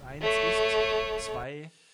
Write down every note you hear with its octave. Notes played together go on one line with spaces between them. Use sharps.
A3 C#5